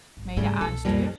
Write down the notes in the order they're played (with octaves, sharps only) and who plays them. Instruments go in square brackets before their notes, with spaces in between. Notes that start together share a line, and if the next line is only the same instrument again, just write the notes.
[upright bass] G#1
[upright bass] G#2 [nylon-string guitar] C#3 G3 A3
[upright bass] C2 B2 [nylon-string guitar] A4
[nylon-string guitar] F2 A#2 G3